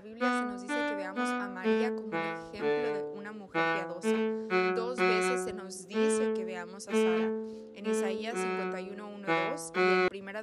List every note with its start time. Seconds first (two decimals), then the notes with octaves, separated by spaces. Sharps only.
0.21 B3
0.68 D4
1.16 B3
1.64 A3
2.12 E3
2.59 D3
3.55 E3
4.03 A3
4.51 F#3
4.98 F#3
5.94 A3
6.90 A3
7.85 A3
8.33 F#3
9.28 E3
9.75 F#3